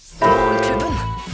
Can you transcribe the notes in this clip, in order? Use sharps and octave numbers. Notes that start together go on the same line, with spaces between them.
A2 F4 G4 A#4 C5 E5 B5